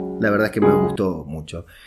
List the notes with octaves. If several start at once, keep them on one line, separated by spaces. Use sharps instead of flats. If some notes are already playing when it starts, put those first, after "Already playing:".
Already playing: C#2 C#3 F#3
C#2 C#3 F#3 G#3 G#4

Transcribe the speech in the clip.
la verdad es que me gustó mucho.